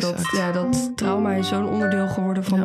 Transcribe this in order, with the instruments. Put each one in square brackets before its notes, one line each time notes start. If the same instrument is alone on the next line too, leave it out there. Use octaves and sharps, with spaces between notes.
[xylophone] C6 A#6 [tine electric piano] D6 E6
[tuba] B3 [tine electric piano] C4
[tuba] G2 [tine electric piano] B3 F5 [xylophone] G4
[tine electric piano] F#5 C#6
[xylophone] D5 F#6